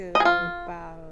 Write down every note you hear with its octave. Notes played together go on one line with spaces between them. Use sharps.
D#5
G#4
F4